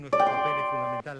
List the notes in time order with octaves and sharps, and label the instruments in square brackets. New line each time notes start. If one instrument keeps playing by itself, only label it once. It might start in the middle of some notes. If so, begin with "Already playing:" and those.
[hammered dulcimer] D5
G5
C6